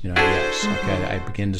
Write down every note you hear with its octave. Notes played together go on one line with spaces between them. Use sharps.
D4 E4 F#4 G#4 A4 C5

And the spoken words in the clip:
You know, yes. Mm-hmm. Okay, I begin to